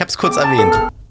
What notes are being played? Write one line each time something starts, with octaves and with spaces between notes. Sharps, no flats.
D6
A5
A4
F6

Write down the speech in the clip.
habe es kurz erwähnt.